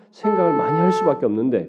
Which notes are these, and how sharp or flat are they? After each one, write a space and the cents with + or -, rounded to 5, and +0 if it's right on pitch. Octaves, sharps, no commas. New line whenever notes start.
A4 -5